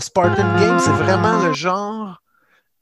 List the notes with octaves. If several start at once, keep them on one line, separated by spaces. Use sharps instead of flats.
G#2 F4
G4
G#2 F4
F3
C4
G#2
G#2
F3
C4